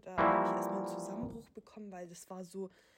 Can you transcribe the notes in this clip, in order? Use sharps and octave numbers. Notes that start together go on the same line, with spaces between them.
E3 F3 G3 A#3 E4 F#4